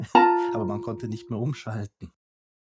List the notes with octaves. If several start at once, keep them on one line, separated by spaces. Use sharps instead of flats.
F4 A5 A#5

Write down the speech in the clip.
Aber man konnte nicht mehr umschalten.